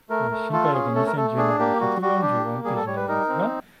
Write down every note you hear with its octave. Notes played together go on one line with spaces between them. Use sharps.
A3 A#4
A3
F4 A4
C#4 G#4
A3 A4
A#4
A3 A4
D4 G#4
A#3 G4
G3 F#4
G3 F#4
D4 G4
A#3
G3 G#4
A4
G3 C#5
B4
D#4 A#4
C4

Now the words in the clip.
新海訳2017で144ページになりますが、